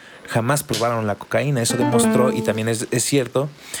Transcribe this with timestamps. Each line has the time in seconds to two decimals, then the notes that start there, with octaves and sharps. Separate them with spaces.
1.70 C4
1.81 D4
1.92 A#3
2.03 A3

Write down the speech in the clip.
jamás probaron la cocaína. Eso demostró, y también es, es cierto,